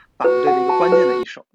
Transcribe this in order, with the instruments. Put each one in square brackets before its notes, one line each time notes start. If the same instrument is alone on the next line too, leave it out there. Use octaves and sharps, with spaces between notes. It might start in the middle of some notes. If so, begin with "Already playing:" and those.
[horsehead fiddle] F#4 [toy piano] B4
[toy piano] F#5
A5
B4